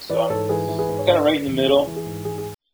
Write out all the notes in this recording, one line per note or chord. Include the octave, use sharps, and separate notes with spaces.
E3 B4 D5
G#2 A4 C#5
E3 G#4 B4
E3
G#4 B4
G#2
C#5
D3 B4 D5
D3
E2
E3 G#4
E3
G#4
G#2
E3 G#4
G#4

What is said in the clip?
so I'm kind of right in the middle.